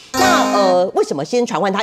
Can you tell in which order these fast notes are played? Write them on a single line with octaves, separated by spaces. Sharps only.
C4 A#4 D#4 G#3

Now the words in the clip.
那呃，为什么先传唤她？